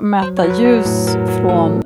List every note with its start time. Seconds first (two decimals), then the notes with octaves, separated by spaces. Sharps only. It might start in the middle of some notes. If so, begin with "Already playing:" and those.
0.22 F#3 C5
0.37 C#5
0.43 F#3
0.50 B4
0.65 F#3
0.85 A2
1.07 F#3 A#4
1.28 F#3
1.49 A2 A4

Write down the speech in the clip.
mäta ljus från